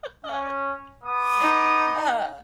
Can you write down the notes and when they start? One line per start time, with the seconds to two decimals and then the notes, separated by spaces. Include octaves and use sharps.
0.25 C#4
1.03 B3 D6 D#6
1.40 D#4